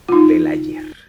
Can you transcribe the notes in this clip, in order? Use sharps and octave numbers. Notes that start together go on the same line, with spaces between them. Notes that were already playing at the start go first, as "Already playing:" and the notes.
F4
D#4